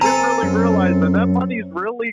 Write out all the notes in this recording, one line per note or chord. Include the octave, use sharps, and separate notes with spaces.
C4 A4 G#5 A#5
F#2